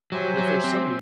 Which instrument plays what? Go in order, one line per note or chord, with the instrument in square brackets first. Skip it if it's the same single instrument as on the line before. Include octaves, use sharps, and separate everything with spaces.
[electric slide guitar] F#3 [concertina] G4 C5 E5 G#5
[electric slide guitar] F#3
C4